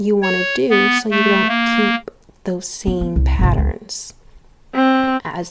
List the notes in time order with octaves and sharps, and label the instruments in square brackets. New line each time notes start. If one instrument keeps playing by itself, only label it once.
[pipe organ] C#5
B3
A3
A#3
[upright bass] B3 F4
B3
C2
G#1 C3
C#2 E3
[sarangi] C4